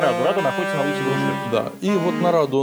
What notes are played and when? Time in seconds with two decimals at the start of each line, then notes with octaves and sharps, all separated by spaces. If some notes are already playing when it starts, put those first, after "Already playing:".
Already playing: F3
0.37 G3
0.87 C#3 G#3 C#4 F4 G#4
1.86 D#3 G#3 A#3 D#4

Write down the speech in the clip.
Раду. Рада находится на улице Грушевского. Да, и вот на Раду